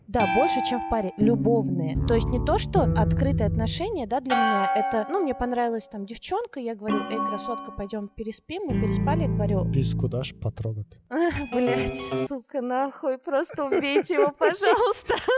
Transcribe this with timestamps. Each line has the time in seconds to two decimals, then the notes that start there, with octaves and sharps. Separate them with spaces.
0.20 E4 G5 A5
1.21 C#3 G#3 C4 C#4
1.95 A1 D2
2.75 G1 D#2 E3
4.30 C#4 F#5 G5 G6
6.88 G#3 C#4 C#6
8.70 A1 G3
11.36 G#5
11.52 B3
11.67 C3
11.79 G#5
11.99 C#6
12.12 C3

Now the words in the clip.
Да, больше, чем в паре. Любовные. То есть не то, что открытые отношения, да, для меня это, ну, мне понравилась там девчонка, я говорю, эй, красотка, пойдем переспим, мы переспали, говорю, Писку дашь потрогать? блять, сука, нахуй, просто убейте его, пожалуйста.